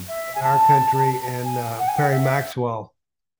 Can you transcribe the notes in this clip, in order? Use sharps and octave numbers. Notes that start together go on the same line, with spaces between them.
E5
G#5
A5
G#5
F#5
G#5
F#5
E5